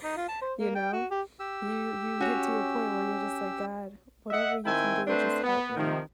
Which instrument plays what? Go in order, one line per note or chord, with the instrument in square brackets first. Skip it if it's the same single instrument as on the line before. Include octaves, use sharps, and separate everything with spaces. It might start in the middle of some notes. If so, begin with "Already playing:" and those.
[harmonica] D#4
F4
A5
C5
A#3
G5
F#4
G4
[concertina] G4 E6
[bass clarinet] C#4 [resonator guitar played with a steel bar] F#4 C#5
[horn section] D#5 E5 F#5
D#3 C4 E4 E5 G5 G#5
A3 C4 D4 B4 C5
B3
C3 D#3 F3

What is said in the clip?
you know, you you get to a point where you're just like, God, whatever you can do, just help me.